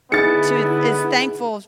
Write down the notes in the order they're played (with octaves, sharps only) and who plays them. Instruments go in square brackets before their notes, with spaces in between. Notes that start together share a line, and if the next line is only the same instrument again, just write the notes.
[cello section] D3 E4 [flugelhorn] B3 [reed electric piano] D#4 G#4 [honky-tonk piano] A6 C#7